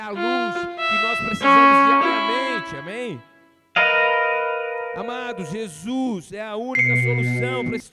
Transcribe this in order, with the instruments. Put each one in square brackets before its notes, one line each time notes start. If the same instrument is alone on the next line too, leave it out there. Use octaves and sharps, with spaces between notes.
[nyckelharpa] F4
E5
C#4
E4
[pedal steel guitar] A#4 B4 D#5 F5
[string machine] B2 [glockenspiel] C7 C#7